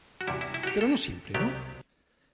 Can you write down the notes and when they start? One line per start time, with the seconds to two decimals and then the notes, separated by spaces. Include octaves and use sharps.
0.21 F#4
0.27 E2 C3 G3 E4
0.41 E4
0.54 E4
0.63 F#4
0.67 G4
0.81 A4
1.34 C2 C3 F#3 B3 G4